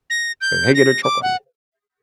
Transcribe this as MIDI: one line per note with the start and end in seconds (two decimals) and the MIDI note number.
0.10 0.32 94
0.41 0.72 91
0.75 1.01 94
1.03 1.21 86
1.23 1.36 78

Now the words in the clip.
회개를 촉구합니다.